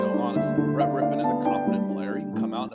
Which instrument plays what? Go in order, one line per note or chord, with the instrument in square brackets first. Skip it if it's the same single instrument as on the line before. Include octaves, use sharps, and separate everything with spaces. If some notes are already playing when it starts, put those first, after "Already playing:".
Already playing: [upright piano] G3 A3 C5
D4
D3 E5
D3
D4 F5
D4 F5
B3 A5
D4 G5
G3
D4
G3
A2